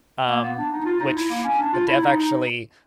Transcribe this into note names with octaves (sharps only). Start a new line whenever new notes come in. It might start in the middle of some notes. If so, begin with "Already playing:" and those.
A#3
B3
D4
D#4
F4
D#4
E4
A#3
C#4
D4
F4
E4
D#4
D#4